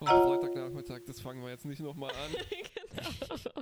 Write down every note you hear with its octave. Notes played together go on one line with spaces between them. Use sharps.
F4 C#5 D#5 F#5 A#5 E6